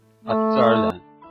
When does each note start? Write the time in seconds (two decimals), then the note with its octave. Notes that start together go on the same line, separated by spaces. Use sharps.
0.25 A3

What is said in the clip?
那自然而然